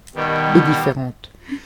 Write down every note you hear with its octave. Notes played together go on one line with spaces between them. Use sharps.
B2 D#3 G3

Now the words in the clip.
est différente.